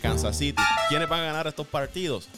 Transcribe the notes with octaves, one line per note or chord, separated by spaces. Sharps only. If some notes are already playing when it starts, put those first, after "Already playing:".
D#2
G#5 A5 D6 F6 A#6
E5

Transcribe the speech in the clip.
Kansas City. ¿Quiénes van a ganar estos partidos?